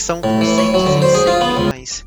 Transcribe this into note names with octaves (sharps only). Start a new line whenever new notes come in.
A2
E3
C#5
F#3
D3
C5
G#4
F4
B3
C#2